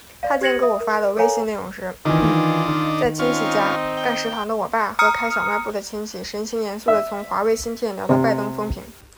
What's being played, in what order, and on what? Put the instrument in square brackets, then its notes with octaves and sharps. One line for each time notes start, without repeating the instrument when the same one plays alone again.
[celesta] D5 F5
G4 C5 G#6 A#6 C#7 F#7
E5 D#6
A#4
A4 A#4 C#5 F5 G#5 A#5
[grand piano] D#3 E3 [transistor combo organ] D4 D#4 [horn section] F4
[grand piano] D#3
[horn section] C4 D#4 [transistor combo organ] C#4 F4
[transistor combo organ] G5
[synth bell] A#5 D#6 F6 C#7
[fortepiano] E5
C3